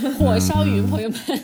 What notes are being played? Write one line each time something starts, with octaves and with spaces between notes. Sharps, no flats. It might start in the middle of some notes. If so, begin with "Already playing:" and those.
F#2
G2